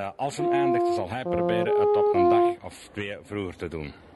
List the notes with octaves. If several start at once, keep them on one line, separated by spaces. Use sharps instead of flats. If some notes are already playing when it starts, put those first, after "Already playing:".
F4
F3
G#4
F4